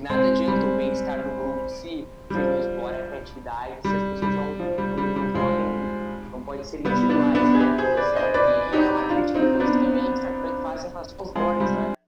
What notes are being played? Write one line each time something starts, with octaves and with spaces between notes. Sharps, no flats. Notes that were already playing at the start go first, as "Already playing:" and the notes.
G#3 C4
G3
G3
F3
G3
G3
F3
G3
G3
G3
F3 G#3
G3 B3
B3 D4
B3 D4
G#4
G4 B4
G#4 C5
B4 D5
C5 D#5
B4 D5
D#4 G4
D4 F4
C4 D#4
B3 D4
F3 G#3
G3